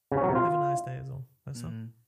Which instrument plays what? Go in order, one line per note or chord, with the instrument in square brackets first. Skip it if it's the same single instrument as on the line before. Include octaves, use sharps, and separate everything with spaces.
[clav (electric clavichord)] C#3
C#4
F#3
C3
F4